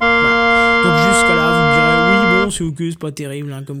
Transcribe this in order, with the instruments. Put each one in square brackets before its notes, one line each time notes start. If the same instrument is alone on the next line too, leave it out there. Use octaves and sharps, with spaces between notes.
[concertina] A#3 F5 C6